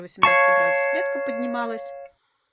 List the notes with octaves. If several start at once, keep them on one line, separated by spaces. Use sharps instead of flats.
C#5 F5 A5 C#6